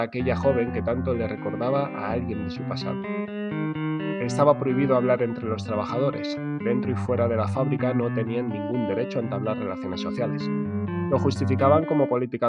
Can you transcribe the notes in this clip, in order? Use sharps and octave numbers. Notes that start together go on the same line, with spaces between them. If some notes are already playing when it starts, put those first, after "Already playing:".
F2
B3
F2
F2
C4
D#3
G3
C4
F2
B3
C3
G3
G#3
G#3
D#3
D#3
G3
B2
B2
G3
B3
B3
G2
B3
D3
D4
D3
G#3
G2
G2
G2
D3
B2
B2
B2
D4
D4
G3
C3
B3
C4
G#3
D3
G#3
G2
F3
G2
G2
D4
D4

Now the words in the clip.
aquella joven que tanto le recordaba a alguien de su pasado. Estaba prohibido hablar entre los trabajadores. Dentro y fuera de la fábrica no tenían ningún derecho a entablar relaciones sociales. Lo justificaban como política